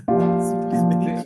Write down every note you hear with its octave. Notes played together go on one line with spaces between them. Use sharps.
A#2 F3 F4 G4
A#2 F3